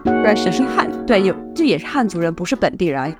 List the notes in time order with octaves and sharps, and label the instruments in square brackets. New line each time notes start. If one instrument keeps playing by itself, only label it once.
[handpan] A#3 D#4 F#4 G#4 C#5 F#5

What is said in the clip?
不是是汉，对，有这也是汉族人，不是本地人。